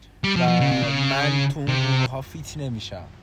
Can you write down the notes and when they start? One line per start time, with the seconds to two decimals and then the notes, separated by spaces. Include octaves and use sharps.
0.24 G3
0.36 F3
0.48 F3
0.60 C#3
0.72 C3
0.83 C#3
1.68 C3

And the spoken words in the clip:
و من تو اون گروه ها فیت نمیشم.